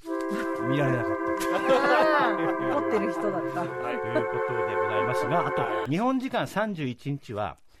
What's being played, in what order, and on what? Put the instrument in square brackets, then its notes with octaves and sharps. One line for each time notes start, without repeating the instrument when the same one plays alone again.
[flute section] E4 G4 C5
F#4 A4 C5